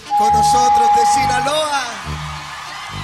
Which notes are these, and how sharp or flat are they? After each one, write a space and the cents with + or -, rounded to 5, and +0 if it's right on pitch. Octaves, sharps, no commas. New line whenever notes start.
G#5 -10